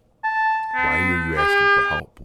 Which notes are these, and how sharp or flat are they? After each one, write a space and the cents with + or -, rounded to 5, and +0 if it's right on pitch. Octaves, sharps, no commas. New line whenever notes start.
A5 -5
C4 -45
G4 +45